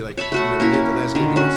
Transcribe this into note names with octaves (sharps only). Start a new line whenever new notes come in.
C#5 E5 A5 B5
A3 F#4 F#5
A#3 C#4 E4
C#4
D3 D#3
C#4 F#4